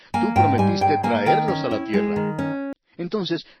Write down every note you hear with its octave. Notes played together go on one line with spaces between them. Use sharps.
A#3 G#5
G#2 G5
G3 G#5
G#2 G5
A#3 G#5
D#3 G5
C#4
E4
G#3
D#3
C#4